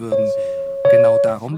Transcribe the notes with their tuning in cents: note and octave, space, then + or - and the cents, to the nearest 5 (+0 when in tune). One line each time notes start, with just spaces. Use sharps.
C#5 -15
C#5 +20